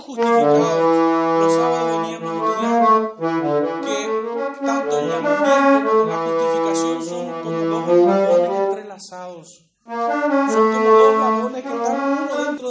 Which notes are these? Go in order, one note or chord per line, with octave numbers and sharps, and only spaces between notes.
A#3
D3
E3
E3
A3
A#3
A3
E3
D3
E3
C#4
A3
A#3
C#4
C#4
D3
E3
D4
C#4
A3
E3
F3
E3
E3
F3
G3
F3
G3
A#3
D4
C#4
A3
C#4
A#3
C#4
D4